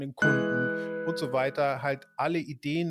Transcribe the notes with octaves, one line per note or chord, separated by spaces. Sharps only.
E3 G#3 B4 F#6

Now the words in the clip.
den Kunden und so weiter halt alle Ideen